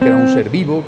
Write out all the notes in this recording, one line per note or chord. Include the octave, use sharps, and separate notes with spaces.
C4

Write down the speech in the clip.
que era un ser vivo,